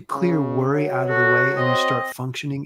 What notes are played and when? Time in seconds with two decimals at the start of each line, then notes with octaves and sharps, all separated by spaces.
0.12 C#3
0.75 F#3
1.09 F#4 A4
1.57 C4 D#5